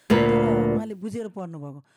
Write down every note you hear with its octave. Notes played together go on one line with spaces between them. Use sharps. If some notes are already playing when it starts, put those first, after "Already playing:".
D2 A#2 A#3 B4